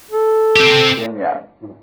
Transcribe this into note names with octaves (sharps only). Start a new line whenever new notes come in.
A4
C4 G4